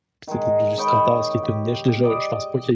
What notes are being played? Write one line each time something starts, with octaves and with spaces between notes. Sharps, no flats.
D#3 G#3
C#5 D#5 G5 B5
G4
D5 D#5 D6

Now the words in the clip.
C'était l'illustrateur, ce qui est une niche. Déjà, je pense pas qu'il